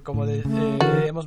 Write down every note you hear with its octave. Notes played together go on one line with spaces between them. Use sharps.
A2
C#3 A3
D3 E3 F#4 A#4 A6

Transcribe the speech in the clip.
como eh, hemos